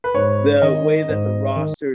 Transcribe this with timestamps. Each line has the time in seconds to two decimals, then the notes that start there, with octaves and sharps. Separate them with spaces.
0.04 B4
0.15 G#2 C#5
0.62 D#3 D#5
1.09 G#2
1.56 D#3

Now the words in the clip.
the way that the roster